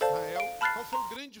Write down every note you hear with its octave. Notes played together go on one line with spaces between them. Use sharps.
A4 C5 D5 F5 A5
F5 D7
A5 B5 F6 F#6 A6 C7
A#5 C6